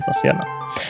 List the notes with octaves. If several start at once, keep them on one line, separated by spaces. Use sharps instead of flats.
G5
A4
G5
C6
D6